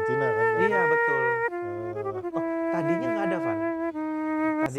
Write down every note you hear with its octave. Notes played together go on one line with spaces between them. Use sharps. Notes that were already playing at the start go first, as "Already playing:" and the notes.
Already playing: A4
A#4
F4
G#4
G4
F#4
F4
E4
D#4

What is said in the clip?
Cina kan. karena, Iya betul. eh, Oh tadinya nggak ada Van. Tadinya